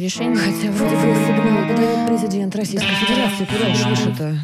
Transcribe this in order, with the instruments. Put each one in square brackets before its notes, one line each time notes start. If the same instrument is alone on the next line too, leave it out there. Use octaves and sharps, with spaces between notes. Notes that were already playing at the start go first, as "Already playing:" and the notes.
[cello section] E3 A3
[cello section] D#3 G#3 D#4 [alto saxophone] C#4
[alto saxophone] A#3
[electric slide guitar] G3
B2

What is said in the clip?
решения. Хотя вроде бы сигнал подает президент Российской да, Федерации. Да, Куда фабрикуют. уж выше-то?